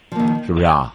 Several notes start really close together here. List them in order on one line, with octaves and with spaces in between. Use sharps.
F3 A#3 D#3